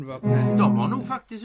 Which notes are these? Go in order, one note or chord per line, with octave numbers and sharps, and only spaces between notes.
B2 G#3